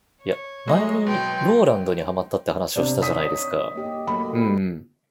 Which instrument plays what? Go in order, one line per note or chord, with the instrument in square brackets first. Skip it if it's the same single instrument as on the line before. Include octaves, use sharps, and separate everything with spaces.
[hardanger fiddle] C#5
[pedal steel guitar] F#3 [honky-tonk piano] G#3 D#5
[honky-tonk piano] B2 [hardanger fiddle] G5 C6
[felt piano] C3 D4
[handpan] D#4 C#5 [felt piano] D#6 B6
[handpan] C#5
A#3 G4 D#5
[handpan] F#3 A3 A#3 [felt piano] B5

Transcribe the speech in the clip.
いや、前にローランドにハマったって話をしたじゃないですか。うんうん。